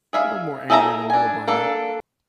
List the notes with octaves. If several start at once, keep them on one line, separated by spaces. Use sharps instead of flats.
G#4 E5 F5
G#4 A4 E5 G5 A#5
D4 G#5
A#3 D4 A4